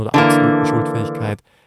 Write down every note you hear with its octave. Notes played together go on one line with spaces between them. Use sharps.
D3 E3 A#3